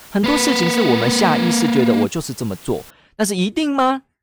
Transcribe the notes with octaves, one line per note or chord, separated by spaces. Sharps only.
A#3 B4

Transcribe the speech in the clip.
很多事情是我们下意识觉得我就是这么做，但是一定吗？